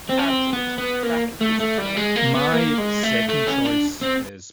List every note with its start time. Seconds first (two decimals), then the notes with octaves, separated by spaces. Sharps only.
0.09 C4
0.19 C#4
0.28 C4
0.53 B3
0.78 B3
1.03 A#3
1.41 A3
1.60 A3
1.78 G3
1.97 G#3
2.16 A#3
2.35 B3
2.53 A#3
2.78 G#3
3.03 A3
3.29 A3
3.47 C#4
3.66 D4
4.03 C4